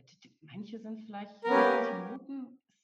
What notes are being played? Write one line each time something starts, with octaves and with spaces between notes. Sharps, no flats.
A#3 B3 C#4 G4 A#4